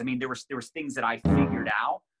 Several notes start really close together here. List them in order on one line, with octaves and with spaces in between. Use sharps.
E2 G2 C#3